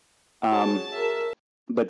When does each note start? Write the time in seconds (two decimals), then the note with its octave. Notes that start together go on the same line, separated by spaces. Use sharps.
0.52 F#4 G#4 C#5 A5
0.93 A#4 E5